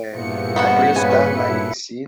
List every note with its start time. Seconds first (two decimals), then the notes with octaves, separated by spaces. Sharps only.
0.13 E2 G2 A#2 F3 C#7
0.56 B3 F#4 F#5
0.96 C#3 B4 G#5
1.35 B1 A2 E4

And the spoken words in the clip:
é, acreditar mais em si,